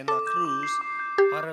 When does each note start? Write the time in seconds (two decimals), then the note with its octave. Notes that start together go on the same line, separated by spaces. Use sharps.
0.08 A4 D6
0.27 G6
0.45 D6
0.63 C7
0.81 D6
0.99 G6
1.18 G4 A6